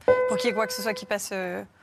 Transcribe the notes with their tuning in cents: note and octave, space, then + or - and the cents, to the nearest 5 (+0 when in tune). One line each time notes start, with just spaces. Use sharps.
B4 +35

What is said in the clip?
pour qu'il y ait quoi que ce soit qui passe euh,